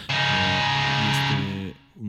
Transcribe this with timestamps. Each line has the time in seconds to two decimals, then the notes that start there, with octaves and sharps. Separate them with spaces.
0.10 C#3 D#4